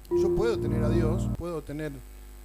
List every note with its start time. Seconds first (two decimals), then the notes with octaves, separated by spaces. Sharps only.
0.11 E2 F4
0.55 A#1 G2